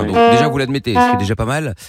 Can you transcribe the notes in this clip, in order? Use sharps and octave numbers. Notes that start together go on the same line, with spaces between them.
A#3
B3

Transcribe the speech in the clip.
Oui. Donc déjà vous l'admettez, ce qui est déjà pas mal.